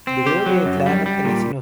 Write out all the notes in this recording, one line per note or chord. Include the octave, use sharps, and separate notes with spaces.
C4
G4
F#3
F#2
G3
G3
A#2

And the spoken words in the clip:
Yo creo que claramente Messi no